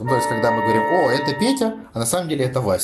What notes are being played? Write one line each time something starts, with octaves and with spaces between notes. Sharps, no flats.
D4 A4 A#5